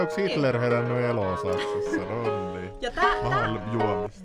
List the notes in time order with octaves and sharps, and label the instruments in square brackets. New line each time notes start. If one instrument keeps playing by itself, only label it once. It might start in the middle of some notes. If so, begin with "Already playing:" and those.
Already playing: [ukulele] A#4 D#5 G#5
[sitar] A#2
F#2
G#2
[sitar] G#2 [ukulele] A#4 D#5 G#5
[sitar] A#2
G#2
A#2
C#3
[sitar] G#2 [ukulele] G#4 C#5 G#5
[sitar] F#2
[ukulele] G#4 C#5 G#5
[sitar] G#2 [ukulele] G#4 D#5 F#5 A#5
[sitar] G#2
D#3
A#2
G#2
[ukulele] G#4 D#5 F#5 A#5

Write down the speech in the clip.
Onko Hitler Niin. herännyt eloon Saksassa? No niin. Ja tää, tää, Mahdoll juomista.